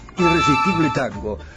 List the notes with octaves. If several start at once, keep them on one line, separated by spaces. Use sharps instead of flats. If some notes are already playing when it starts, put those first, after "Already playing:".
A5 D6 E6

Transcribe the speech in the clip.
Irresistible Tango.